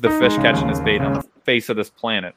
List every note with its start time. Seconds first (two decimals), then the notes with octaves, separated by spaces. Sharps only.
0.06 D#4
0.22 G#3
0.37 C#3
0.53 D#2
0.68 D#2
0.84 D#2
1.00 C#3